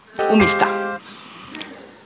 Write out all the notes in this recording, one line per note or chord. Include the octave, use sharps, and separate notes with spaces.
C4 G4 A4 D#5 F#5 G5
G#3 C5 F5 D6 C7